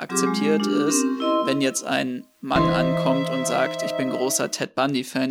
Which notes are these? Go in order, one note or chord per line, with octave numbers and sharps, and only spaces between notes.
F#3 C4 F4 G4 G#4 D6
G#3
D4 F4 G4
C4 C#4 G4 A#4
E4 D#5 C6
E3 D#4 C5 D#5 E5 C6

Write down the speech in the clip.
akzeptiert ist, wenn jetzt ein Mann ankommt und sagt, ich bin großer Ted Bundy-Fan.